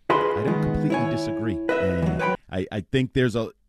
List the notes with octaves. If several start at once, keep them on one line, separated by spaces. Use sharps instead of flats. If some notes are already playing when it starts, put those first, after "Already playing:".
F4 G#4 B4 D#5 B5 C6
D#3 G#3 B3
E4 C#5 G#5
B4 D#5 E5
E3 F#3
B4 C#5 G5 A#5 B5